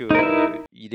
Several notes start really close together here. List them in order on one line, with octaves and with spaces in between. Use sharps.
D#4 A#4 E4 E5